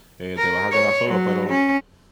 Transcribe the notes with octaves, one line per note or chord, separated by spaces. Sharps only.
A#4
C#5
F#3
C#4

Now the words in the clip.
eh, te vas a quedar solo, pero